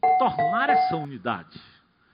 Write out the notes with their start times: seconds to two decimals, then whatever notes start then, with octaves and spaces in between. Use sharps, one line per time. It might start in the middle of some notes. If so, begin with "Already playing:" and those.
0.03 F#5
0.39 F5
0.69 F#5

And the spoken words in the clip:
tornar essa unidade.